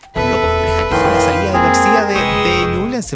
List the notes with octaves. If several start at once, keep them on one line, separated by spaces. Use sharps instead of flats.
D#1 E2 A4 B4 E5
F2 A2 D#3 E3 F5 G5 C6
G#3 A#3 C4 G#4 A#4
F1 F#2 G#3 B4 G5 C#6 D#6 E6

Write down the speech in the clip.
lo compleja que fue la salida de García de, de Ñublense.